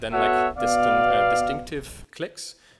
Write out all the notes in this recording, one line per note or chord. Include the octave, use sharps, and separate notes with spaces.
B3 F#4 A4 C#5 E5 F#5
B2 B3 D5 F5